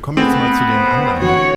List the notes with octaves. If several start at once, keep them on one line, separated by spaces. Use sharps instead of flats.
A3 B3 C4 G#4
C5
D3 E3 F#4 C#5 F#5